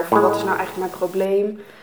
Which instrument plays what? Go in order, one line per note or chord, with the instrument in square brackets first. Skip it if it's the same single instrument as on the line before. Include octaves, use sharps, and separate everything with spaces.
[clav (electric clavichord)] A2 G#3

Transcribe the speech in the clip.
Of wat is nou eigenlijk mijn probleem?